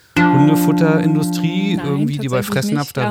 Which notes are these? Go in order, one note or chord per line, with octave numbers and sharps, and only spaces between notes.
F3 D4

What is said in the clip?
Hundefutterindustrie, Nein, irgendwie, die bei da ja.